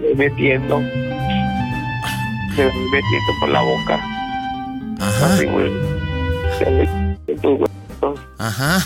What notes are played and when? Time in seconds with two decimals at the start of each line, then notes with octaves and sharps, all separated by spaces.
0.14 C3 A4
0.30 C3
0.46 B3
0.62 B3 C5
0.78 B3
0.95 C3
1.11 D4 G5
1.27 G3
1.43 B3
1.59 B2 A5
1.76 D4
1.91 B2
2.07 G2
2.24 A3
2.40 G2
2.56 G2 C6
2.72 G2
2.89 G2
3.04 A2 B5
3.21 A2
3.37 A3
3.53 E3 B5
3.70 A3
3.85 A3
4.01 A3 G5
4.18 C4
4.34 C4
4.51 C4
4.66 C4
4.83 A3
4.99 G2 C5
5.15 G2
5.32 G2
5.47 G2 B4
5.63 G2
5.79 D3
5.96 E2 B4
6.12 C4
6.28 E2
6.44 E2 G4
6.61 E2
6.77 E2
6.93 G3